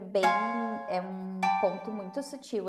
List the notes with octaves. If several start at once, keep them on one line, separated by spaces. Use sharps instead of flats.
C#5 F5 G#5 C6
G5 A5 B5 D6